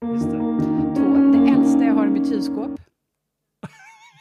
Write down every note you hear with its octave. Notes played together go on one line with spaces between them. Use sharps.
A#3
D#3
A#3
D#3
D#3
C#4
C#4
A#3
D#3